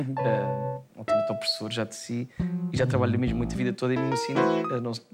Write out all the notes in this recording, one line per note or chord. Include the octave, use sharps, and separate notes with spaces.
C3 B4 C#5 A5
E5
F3 F#3
B2 D3
G#2 G#3
A1
G3
E4 A4
A#4
E3 A3 E4 F#4 B4 C5
D#6